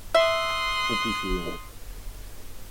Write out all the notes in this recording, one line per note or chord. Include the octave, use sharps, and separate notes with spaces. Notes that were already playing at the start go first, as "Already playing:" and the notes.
E5 C6 D#6 F#6